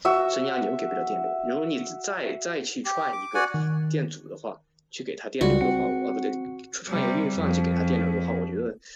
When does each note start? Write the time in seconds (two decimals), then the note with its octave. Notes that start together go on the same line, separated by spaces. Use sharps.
0.05 F#4 E5
2.85 G4
3.13 D6
3.34 F#4 D5 F#5 G#5
3.54 D#3
5.41 C#2 G3 F4 F#4
5.61 C4 F#5 C#7
6.89 C3 G3
7.37 F2